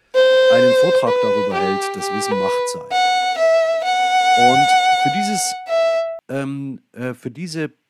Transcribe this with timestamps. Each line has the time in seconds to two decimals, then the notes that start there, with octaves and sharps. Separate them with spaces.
0.15 C5
1.08 B4
1.54 G4
2.01 G4
2.32 B4
2.92 F#5
3.39 E5
3.84 F#5
5.68 E5